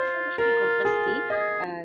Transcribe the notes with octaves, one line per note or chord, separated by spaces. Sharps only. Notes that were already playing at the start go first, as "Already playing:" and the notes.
Already playing: F4 C5
F4 A#4
F4 G#4
G#4
G#4 D#5